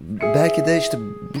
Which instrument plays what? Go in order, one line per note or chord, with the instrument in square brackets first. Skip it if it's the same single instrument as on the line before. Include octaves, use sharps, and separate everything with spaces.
[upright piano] G#4 C#7 [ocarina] E5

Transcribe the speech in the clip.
Belki de işte bu